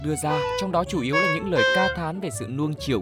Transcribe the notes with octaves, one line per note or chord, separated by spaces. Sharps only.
B4
C#5
C5